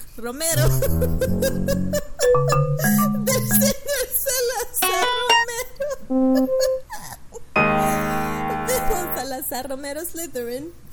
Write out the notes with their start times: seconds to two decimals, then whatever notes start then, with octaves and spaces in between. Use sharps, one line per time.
0.53 C3
0.87 E2
1.22 F#1
2.23 B4
2.35 C#3
2.52 D3
2.84 G#3
2.98 D6
3.30 B2
3.51 G#3
4.82 F#4
5.02 B4
5.30 A#5
6.11 C4
6.48 C5
7.56 D#2 D#3 G#3 D#6 D#7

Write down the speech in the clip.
Romero. Del señor Salazar Romero de Don Salazar Romero Slytherin,